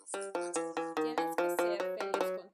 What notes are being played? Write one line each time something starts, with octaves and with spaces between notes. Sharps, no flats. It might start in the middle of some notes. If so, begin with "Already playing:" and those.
G3
F3
E3
E3
D#3
E3
F3
F3
F#3
G3
G3
F#3